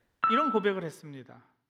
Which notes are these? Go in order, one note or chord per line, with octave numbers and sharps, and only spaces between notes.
E6